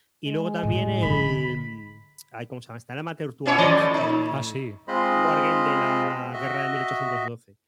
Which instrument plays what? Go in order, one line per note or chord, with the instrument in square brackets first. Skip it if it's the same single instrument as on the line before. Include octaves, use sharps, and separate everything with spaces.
[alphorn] G#3
[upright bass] A2
[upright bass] D3 D4 [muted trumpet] B5
[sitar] C#4 E4 C#5
E3 D5 D#5
A2
D#4
[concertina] G#3 C4 F4 C5 D#5 B5
F#4 D#5 E5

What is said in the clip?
Y luego también el. Ay, ¿Cómo se llama? Está el Amateur to Arms. El, ah, sí. wargame de la guerra de 1812.